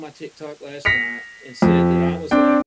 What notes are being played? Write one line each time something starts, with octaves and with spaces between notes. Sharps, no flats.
A#6 B6 C#7 F7
F2
C4 D4 G5